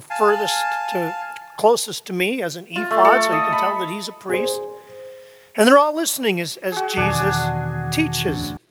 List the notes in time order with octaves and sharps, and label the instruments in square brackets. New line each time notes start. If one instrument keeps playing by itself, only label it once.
[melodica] F5 G#5 A5
[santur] F4
A3
A4
D#5
B5
[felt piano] G#4 C5
[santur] F#4 G#4
[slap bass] E2 B2 D#3 [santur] D4 G#5
[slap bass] A1 D2 D4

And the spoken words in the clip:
furthest to closest to me has an ephod, so you can tell that he's a priest. And they're all listening as, as Jesus teaches